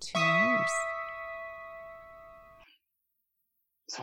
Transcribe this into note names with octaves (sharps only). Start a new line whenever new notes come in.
E5 C#6 D#6 B6